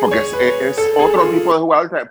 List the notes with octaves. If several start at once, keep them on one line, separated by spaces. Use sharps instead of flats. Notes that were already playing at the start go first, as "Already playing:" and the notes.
Already playing: G#4
C#5
B4
A4
G#4
F4